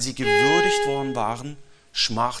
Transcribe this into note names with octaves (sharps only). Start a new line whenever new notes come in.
G#4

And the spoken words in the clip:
sie gewürdigt worden waren, Schmach